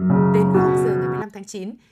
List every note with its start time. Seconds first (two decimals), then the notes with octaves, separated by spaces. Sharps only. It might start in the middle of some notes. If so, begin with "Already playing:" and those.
Already playing: F#2
0.10 C#3
0.54 B2